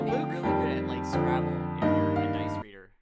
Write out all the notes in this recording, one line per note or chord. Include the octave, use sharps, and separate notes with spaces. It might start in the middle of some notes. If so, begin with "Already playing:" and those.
Already playing: D3 F3 A3 C4 F5
G5
F2 D#3 G3 C4 G5
F2 D3 F3 G5
G2 D#3 G3 A#3 D#5
F5